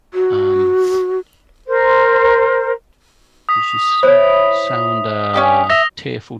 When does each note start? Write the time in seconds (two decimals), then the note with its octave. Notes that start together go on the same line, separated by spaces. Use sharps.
0.14 F#4
1.67 A#4 C5
3.49 D#6 B6
4.03 E4 C5 C#5
5.34 C#4 F4 G4 D#6
5.70 E5 A#6 F7 G7